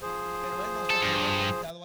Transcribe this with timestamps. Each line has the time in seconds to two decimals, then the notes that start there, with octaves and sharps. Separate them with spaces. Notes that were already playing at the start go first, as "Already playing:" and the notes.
0.02 F3 G#4 C5
0.90 A4
1.03 G2